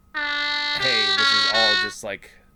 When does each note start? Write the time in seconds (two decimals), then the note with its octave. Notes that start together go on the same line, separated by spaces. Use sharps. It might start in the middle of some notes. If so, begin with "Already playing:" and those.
0.15 D4
0.80 G4
1.17 C#4
1.54 F#4